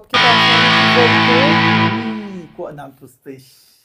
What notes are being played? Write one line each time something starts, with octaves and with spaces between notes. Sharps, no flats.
A2 E3